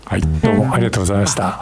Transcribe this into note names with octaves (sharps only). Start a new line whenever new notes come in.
D#2
A3
C3
F#3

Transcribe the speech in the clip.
はい、どうもありがとうございました。